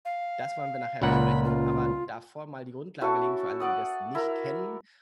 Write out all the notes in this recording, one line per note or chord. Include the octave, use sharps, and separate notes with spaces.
F5
C#2 A#2 F#5 B5
F4
C#4 E4 F#4 A4
D5 F#5 D#6
E4 A#4